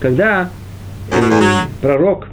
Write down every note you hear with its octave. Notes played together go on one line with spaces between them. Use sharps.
F#2
B2
E2
F#3